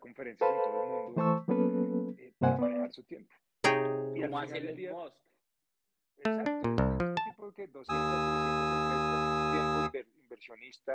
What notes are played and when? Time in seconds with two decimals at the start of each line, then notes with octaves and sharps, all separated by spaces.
0.41 A4 B4 C5 F5 A5 B5
1.16 E3 A3 C5 A5 C#6 E6
1.48 F#3 A#3 B3 C#4 A4 B4
2.41 G2 C3 A#3 C5 F#5 G#5
2.59 B3 D5
3.64 C3 D#4 G#4 C#5 G5
6.25 A3
6.46 D4
6.64 A#2
6.78 C2
7.00 F3
7.17 A5
7.89 D#2 G#5 D#6 E6